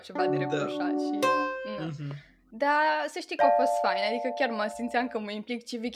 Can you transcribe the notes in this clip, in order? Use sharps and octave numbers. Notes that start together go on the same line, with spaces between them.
D4 F#4
C5
D5 F5 A5